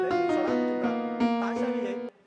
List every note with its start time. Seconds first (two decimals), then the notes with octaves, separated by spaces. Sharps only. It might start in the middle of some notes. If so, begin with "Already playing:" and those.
Already playing: F#4
0.11 F4
0.29 D#4
0.47 B3
0.84 A#3
1.20 A#3
1.56 B3